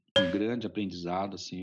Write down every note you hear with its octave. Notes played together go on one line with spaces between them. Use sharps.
C#5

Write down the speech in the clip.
um grande aprendizado, assim.